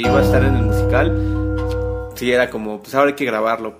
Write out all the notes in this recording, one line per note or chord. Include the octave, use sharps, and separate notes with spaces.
B1 G2 D#4 B4 F#5 F6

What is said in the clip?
iba a estar en el musical, sí era como, pues ahora hay que grabarlo.